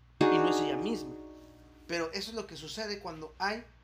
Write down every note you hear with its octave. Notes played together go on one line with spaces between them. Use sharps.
D4 D#4 F#4 G#4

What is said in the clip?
Y no es ella misma. Pero eso es lo que sucede cuando hay